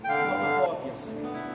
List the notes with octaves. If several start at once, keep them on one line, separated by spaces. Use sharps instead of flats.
G5
D3 F5
G2
D3